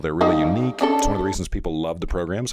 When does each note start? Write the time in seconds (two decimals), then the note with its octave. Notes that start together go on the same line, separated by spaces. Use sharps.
0.21 G3 D#4 F5
0.81 C#4 D4 A4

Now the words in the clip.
They're really unique. It's one of the reasons people love the programs.